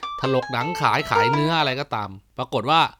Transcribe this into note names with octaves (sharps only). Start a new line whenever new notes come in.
D6
C5
G#5
A4
E5
A#4
E4
E5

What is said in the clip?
ถลกหนังขายขายเนื้ออะไรก็ตาม ปรากฏว่า